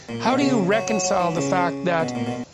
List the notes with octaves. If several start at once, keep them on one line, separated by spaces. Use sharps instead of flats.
A#2
B2
C#3
F#3
F#3
F#3
E3
C#3
B2
A#2
B2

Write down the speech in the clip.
how do you reconcile the fact that